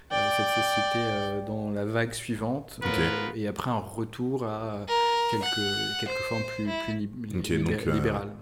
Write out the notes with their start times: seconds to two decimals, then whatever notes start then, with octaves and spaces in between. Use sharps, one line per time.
0.11 D5 G5
2.82 B3 F4 A#4 B4
4.88 A#4
5.42 F#5
6.08 C5
6.67 E4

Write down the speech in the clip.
cette société dans la vague suivante, et après un retour à quelques, quelques formes plus, plus libérales.